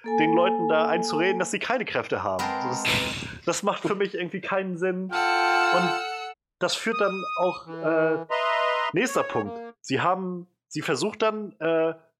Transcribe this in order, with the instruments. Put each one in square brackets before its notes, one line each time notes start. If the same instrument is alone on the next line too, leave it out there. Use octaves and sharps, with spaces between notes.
[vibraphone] A#3 A4 G#5
[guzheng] G#3 C4 A#4 [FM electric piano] B4 A#5 [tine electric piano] F#5 G5 A5
[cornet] F4 [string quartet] A4 F#5 E6 [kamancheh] G5 A5 [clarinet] F6
[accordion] D#6
E3
B4 D#5 E5 A#5 C6
C#5
A#3